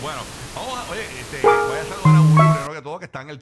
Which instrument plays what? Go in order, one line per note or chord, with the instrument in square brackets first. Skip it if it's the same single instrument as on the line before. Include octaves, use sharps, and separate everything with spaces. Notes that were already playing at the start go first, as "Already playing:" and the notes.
[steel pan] G#4 A#4 D6
[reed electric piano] D#3 [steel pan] C6
[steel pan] E5 C#6